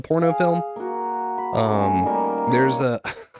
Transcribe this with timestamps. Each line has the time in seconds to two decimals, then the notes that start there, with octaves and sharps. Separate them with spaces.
0.21 G#4 F5
0.76 A#3 F#4
1.38 B5
1.67 A3 C#4
2.03 D#3 G3 A#3
2.50 C#5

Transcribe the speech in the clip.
porno film. Um, there's a.